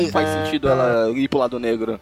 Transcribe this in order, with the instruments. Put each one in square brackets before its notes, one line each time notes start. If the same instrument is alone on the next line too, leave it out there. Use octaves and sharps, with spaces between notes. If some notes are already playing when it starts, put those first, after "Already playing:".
Already playing: [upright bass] G2
[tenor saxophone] D#3
[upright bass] C3 [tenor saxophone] F3